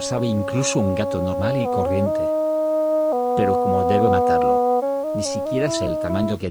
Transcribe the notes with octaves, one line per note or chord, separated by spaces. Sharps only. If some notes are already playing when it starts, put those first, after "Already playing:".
Already playing: C#4
C#4
B3
C#4
D#4
B3
C#4
D#4
C#4
D#4
E4
D#4
E4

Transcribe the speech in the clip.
sabe incluso un gato normal y corriente. Pero ¿cómo debo matarlo? Ni siquiera sé el tamaño que